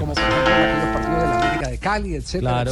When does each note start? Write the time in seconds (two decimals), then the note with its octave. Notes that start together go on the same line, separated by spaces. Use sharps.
0.17 A2 C5
0.31 C3
0.46 A2
1.03 F4
1.42 A2